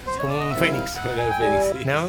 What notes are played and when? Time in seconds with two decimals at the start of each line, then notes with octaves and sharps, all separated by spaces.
0.07 C5
0.18 C#5
0.29 D5
0.39 D#5
0.51 D#3 G3 C4 E4 E5
0.72 F5
0.96 F#5
1.18 G#5
1.31 G5
1.41 G3 G#5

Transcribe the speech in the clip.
como un fénix. Hola el Fénix, sí.